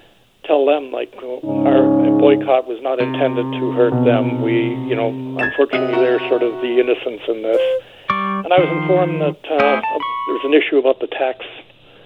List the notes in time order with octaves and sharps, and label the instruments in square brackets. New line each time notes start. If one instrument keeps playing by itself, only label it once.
[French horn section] G#2 C#3 C#4 D#4
[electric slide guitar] C3
[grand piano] B2
G#6 A6 E7
[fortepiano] C3 [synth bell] F#4 D#5 D#6
[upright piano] F#4 [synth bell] E5 A#5
[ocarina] C5
[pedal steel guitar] G3 D5 C#6 D6
D#3 F3 C5
A3 E4 C5 G#5 D#6
A5
B5 C#6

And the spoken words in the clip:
tell them like our boycott was not intended to hurt them. We, you know, unfortunately, they're sort of the innocents in this. And I was informed that uh, there's an issue about the tax